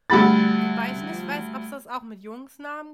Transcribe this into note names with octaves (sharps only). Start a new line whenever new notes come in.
D2 G3 F#5 B5 A6